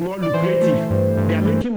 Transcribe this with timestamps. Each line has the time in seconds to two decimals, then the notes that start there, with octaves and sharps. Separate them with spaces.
0.22 D5
0.33 E3 C5
0.61 A3
0.90 G2
1.17 G2
1.46 E3